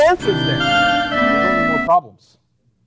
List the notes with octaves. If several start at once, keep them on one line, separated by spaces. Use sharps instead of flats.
C3 D#3 D4 E4 G6
G#2 B2 F5 F6
A3 B3 C#4 D5 E5